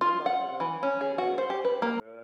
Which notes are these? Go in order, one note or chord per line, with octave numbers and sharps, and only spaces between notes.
F4
F#5
E3
C#4
G#4
F#4
C5
G4
B4
A#3